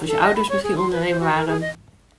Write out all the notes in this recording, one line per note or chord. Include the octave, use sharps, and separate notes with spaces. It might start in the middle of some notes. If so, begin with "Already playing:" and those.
A4
D#5
B5
C#5
G#4
C6
B4
C5
F#4
A#4
G#4
D#5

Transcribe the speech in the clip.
als je ouders misschien ondernemer waren,